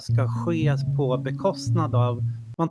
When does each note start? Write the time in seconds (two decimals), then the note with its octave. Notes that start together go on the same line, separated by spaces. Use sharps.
0.09 A#2
0.36 A#3
0.62 C#3
0.87 C#3
1.13 C#4
1.40 C#4
1.66 A#2
1.92 A#2
2.19 A#2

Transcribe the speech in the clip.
ska ske på bekostnad av man